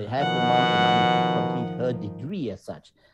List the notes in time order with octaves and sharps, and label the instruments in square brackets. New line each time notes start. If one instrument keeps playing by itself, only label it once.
[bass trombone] B2 [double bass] D#3 F3 [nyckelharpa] F#5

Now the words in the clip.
have the amount of money to complete her degree as such,